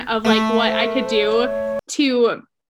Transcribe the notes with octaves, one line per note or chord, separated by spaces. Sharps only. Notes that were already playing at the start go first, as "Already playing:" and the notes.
A3
B4
C5
A#4
B4
C5
C#5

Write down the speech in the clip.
of like what I could do to